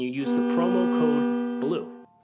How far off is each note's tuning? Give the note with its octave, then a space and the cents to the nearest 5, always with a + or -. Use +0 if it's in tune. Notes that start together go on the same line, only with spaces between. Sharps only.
B3 -35 G4 +0